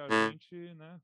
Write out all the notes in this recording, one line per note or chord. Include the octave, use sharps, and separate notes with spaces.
A2